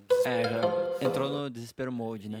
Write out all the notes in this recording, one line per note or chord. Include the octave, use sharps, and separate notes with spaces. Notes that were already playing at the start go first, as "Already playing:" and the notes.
B4
F5
F3
E2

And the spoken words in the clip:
desespero. É, já no... entrou no desespero mode, né?